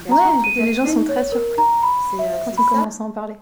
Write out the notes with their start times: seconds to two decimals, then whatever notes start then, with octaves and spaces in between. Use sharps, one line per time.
0.11 A#5
0.44 D#7
0.87 D#4
1.09 C#5
1.32 A#4
1.58 A#5
1.83 B5
2.19 E5
2.58 B5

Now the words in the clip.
Ouais, et les gens sont très surpris euh, quand on commence à en parler.